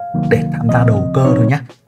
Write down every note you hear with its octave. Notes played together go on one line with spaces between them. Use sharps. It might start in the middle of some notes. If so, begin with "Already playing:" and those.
Already playing: F5
C#2 C3 D#3 F#3 A#3
C#2 C#3 F3 C4 D#5
C#3 F3 C4 D#4 C#5